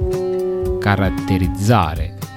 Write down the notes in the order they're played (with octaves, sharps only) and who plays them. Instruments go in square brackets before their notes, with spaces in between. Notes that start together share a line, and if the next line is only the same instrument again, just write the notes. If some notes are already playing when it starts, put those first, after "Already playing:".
Already playing: [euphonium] F#3
[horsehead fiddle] C#4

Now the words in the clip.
caratterizzare,